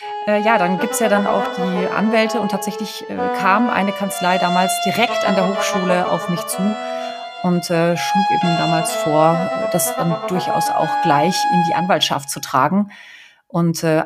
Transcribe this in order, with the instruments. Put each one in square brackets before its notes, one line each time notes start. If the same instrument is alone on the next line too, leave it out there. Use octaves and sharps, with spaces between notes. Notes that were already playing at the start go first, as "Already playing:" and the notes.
Already playing: [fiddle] G#4
G#4
[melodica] D4 [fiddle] B4
[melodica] C4
B3
G#3
A3
B3
C4
B3
[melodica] G#3 [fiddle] A4
[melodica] A3
A3
[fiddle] G#4
A4
[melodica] B3 [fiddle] B4
[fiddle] D5
F5
[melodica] A3 [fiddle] E5
[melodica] G#3
A3
[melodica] G#3 [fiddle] D5
[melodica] G#3
A3
[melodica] A3 [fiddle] D5
[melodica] G#3
A3
[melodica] B3 [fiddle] E5
[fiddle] F5
G#5
[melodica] A3 [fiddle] F5
[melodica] A3
A3
A3
B3
[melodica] A3 [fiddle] E5
[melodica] C4
B3
C4
A3
[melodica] B3 [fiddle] F5
[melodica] C4
A3
A3
[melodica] B3 [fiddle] G#5
[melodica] A3
D4
[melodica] D4 [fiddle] G#5
[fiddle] G#5